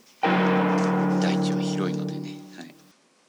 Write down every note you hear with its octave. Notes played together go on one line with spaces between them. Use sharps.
D3 F#3 E4 A#4 G5